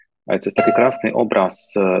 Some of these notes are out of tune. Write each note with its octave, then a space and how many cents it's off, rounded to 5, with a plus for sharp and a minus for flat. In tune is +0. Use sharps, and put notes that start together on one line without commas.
F5 -45